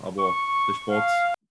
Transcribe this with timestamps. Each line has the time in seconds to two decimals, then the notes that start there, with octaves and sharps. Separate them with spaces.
0.20 C#6
0.91 F5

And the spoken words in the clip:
aber der Sport